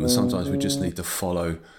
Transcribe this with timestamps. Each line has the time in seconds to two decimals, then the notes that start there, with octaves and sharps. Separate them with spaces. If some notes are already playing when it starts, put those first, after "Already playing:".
Already playing: B2
0.42 C#3